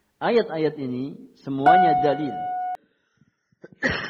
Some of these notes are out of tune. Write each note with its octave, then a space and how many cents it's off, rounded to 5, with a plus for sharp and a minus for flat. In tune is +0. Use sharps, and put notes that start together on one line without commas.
F#5 -20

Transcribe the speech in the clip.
ayat-ayat ini semuanya dalil